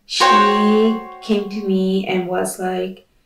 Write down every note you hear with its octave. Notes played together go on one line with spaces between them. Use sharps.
F#4 C5 C#5 G5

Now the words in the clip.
She came to me and was like,